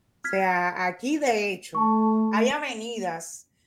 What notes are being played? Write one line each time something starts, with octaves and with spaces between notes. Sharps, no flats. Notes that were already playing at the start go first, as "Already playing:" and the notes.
F6 G#6 B6
A3 A5 C#6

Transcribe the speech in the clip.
sea, aquí de hecho hay avenidas